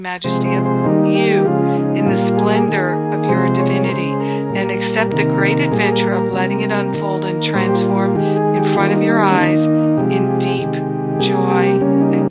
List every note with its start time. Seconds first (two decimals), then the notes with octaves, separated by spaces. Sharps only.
0.24 C3 F3 G#3 C5
0.45 C5
0.65 C5
0.85 D#3 G3 A#3 D#4
1.15 G4
1.45 C#3 F3 G#3 F4
1.77 D#4
2.06 A#2 G3 A#3 F4
2.37 G#4
2.68 D#3 A#3
3.29 C3 F3 G#3 C5
3.59 C#5
3.84 A#4
3.89 C#3 G#3 C5
4.20 A#4
4.50 A#2 G3 A#3
5.11 C3 D#3 A#3 A#4
5.71 A#2 G3 A#3 G#4
5.92 A#4
6.12 A#4
6.33 C3 G3 A#3
6.94 D#3 A#3
7.48 A#4
7.55 A#2 G3 A#3 C5
7.69 G4
7.75 F4
7.95 F4
8.15 D#3 G#3 G4
8.36 G#4
8.56 G4
8.76 D#3 G3 A#3 F4
8.96 D#4
9.30 C#4
9.37 D#3 A#3 D#4
9.97 C3 F3 G#3 G4
10.59 C3 D#3 G#3
11.19 C3 G3 A#3 G#4
11.50 G4
11.81 C#3 G3 A#3 C#4
12.01 D#4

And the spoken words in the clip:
majesty of you in the splendor of your divinity and accept the great adventure of letting it unfold and transform in front of your eyes in deep joy and